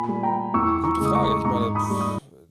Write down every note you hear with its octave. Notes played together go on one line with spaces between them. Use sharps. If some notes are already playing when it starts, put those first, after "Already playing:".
Already playing: A#2 G#5 B5
G3
G5 A#5
E2 C#6 E6
A#5 C#6
C#3 G#3
D#6
A#5 C#6
G#2 A#5 C#6
B5 D#6
G3
D#6